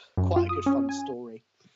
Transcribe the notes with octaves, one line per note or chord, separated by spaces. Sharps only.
F#2
F4
D#6
C#4
G#5